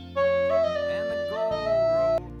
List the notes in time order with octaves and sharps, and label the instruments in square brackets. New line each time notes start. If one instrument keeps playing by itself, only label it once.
[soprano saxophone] C#5
E5
D#5
D5
E5
D#5
E5